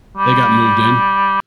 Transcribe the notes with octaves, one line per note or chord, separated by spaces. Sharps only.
G3